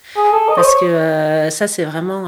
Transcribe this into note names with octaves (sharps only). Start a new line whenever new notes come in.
G#4
A4
D#5
C5
C#5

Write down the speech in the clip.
Parce que euh, ça, c'est vraiment.